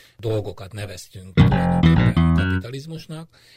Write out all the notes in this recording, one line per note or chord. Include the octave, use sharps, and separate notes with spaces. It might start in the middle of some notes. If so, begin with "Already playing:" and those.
A#1 F#2 B2 D#3
F1
E2 E3
A#1 G#2 B2
E2
F#2